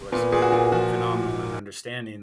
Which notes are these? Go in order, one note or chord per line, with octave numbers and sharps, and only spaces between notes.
A#2 B3
A#2 G#4
F#4
A#2
F3 F#4